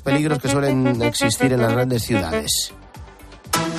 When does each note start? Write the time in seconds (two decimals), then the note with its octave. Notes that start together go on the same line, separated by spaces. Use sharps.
0.10 C#4
0.29 B3
0.48 C#4
0.67 D4
0.85 C#4
1.02 D4
1.21 C#4
1.40 B3
1.59 A3
1.68 C#4
1.77 B3
2.14 C#4
2.32 A3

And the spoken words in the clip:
peligros que suelen existir en las grandes ciudades.